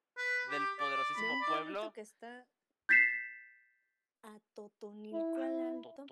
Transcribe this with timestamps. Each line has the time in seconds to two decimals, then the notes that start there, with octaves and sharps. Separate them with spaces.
0.18 B4
0.49 G4
0.79 D5
1.16 B5
1.41 D5
2.89 G6 A6 B6 C7 E7
5.13 E4